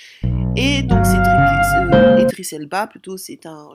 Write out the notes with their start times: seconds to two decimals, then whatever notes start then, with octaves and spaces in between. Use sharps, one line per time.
0.24 B1
0.91 G1 F#3 F5
1.38 C#3
1.92 C#3 G#3 A#3 C5